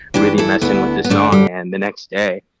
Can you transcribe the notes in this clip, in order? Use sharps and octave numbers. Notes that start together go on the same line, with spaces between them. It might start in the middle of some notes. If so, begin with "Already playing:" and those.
G2 E3 D4 G4
E4 A4
D2 D3 B3 E4
B3
G2 D3 A3 D4
G3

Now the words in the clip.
Really messing with this song." And the next day,